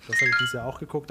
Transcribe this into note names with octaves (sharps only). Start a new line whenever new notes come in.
A#6
C7
G#6
F6
F#7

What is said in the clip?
Das habe ich dieses Jahr auch geguckt.